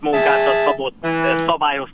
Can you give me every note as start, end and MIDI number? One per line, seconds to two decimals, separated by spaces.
0.13 0.70 68
0.13 0.70 76
0.13 0.70 81
1.04 1.46 52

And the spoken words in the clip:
munkáltal szabott uh, szabályhoz